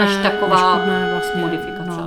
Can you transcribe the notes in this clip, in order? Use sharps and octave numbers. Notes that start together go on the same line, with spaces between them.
G#4 F#5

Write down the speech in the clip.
není až taková neškodné vlastně, modifikace. No,